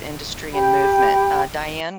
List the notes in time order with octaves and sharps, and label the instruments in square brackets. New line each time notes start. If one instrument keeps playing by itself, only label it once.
[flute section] G4 G5 B5